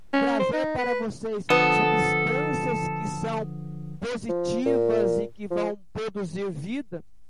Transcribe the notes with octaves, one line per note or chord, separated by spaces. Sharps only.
C#4
C5
D#4
B4
D3 F3 B3 A4 D#6
F3
A#2
F3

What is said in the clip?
trazer para vocês substâncias que são positivas e que vão produzir vida,